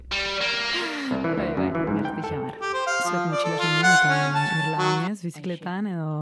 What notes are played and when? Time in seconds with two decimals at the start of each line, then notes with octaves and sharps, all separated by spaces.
0.12 G3
0.41 A#3
1.11 C2
1.24 E3
1.38 D2
1.57 F#2
1.75 E3
1.87 G#2
2.05 G5
2.24 A4
2.61 G4
2.73 C5
2.87 F5
3.05 F3
3.31 D5
3.44 A4
3.59 F4
3.83 F#5
4.08 C#4
4.34 A5
4.78 F#3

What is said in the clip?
bai, bai, garesti xamar. Zuek motxila soinan eta irla oinez, bizikletan edo...